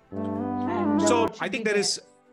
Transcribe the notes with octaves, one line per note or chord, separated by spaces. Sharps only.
G2 A3
B3
F4
D4
E4